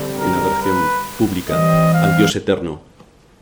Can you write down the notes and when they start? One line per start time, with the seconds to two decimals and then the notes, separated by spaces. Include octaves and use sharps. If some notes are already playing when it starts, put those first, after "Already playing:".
Already playing: D3 G3 C4
0.18 A#4
0.62 B4
1.50 E3 G3 C4 D#5
1.93 F5